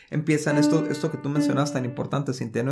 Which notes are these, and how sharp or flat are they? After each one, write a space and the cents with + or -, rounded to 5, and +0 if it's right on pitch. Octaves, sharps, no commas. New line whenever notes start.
D4 +20
D4 -25